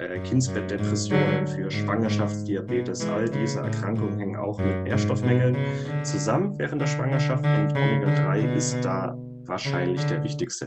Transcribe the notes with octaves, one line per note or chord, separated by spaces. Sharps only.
F#2
F#2
G#2
D3 F#3
G#2
G#2
B2
E3 G#3
C#3
A2
G#2
F#2
G#2
B2
C#3
D3
D3
D3
D3
C#3
D3
B2
C#3
D3